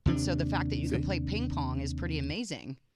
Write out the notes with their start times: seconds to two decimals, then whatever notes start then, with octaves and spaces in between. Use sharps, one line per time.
0.06 D#2 C3 D4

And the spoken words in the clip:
And so the fact that you can play ping pong is pretty amazing.